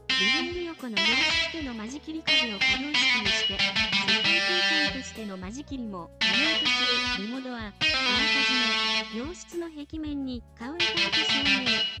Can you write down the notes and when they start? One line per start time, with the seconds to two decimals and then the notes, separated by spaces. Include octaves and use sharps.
0.10 C4
0.98 E4
1.06 D#4
1.13 C4
1.21 D#4
1.31 E4
2.28 D#4
2.61 C4
2.95 B3
3.02 C4
3.10 B3
3.26 A3
3.60 G3
3.76 A3
3.93 G3
4.08 A3
4.25 G3
6.22 A3
6.34 G3
6.44 A3
6.66 B3
7.82 D#4
7.94 C4
8.06 B3
8.19 A3
10.81 A3
10.97 G3
11.14 A3
11.30 A3
11.47 G3
11.68 A3